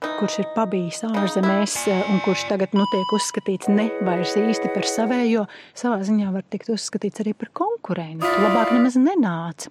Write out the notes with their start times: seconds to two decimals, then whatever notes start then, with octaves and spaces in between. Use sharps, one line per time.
0.02 E3 D#4
1.14 C#3 D#4
1.43 D4 E4
1.76 D5 G#5
2.76 B5
3.62 E4 G#4 B4 C#5 D#5 F#5
8.22 E4 F4 D5 D#6 B6